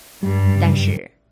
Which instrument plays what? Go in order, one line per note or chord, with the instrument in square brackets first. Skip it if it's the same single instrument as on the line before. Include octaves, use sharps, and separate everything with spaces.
[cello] G2 [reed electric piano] G3
[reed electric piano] F#2
C#3
F#2